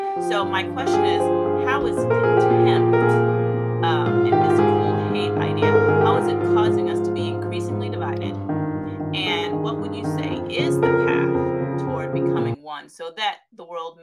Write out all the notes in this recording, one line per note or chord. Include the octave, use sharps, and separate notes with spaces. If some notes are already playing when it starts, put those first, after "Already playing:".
Already playing: G4
F3
G2
F3
F4
G4
G2 G#4
F3 C5
G2 G#4
F3
A#2 C5
A#4
F3 G#4
G4
A#2 F4
F3 G4
A#4
A#2 G#4
F3
A#2
F3
G#2 F4
D#3 G4
F4
G4
G#2 G#4
D#3
G#2
D#3
G#2 A#4
A#4
D#3 G#4
G4
G#2 F4
F3 F4
G#2
F3
G#2
F3
G#2
F3
G2
D#3
G2
D#3
G2 G#4
D#3
G2
D#3
F2
C#3 F3
F2 A#4
C#3 F3
F2
C#3 F3
F2
C#3 F3
A#2